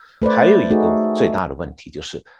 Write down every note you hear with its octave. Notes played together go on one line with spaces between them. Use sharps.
A3 B4 C5 D5
A3 D#4 F#4 G#4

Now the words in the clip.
还有一个最大的问题就是，